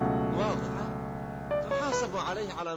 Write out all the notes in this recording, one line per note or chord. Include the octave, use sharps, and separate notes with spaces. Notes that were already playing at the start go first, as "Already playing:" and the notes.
Already playing: C#2 B2 F#3 A3 F#5
D5
C#5
B4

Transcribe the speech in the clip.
واضحة تحاسب عليه على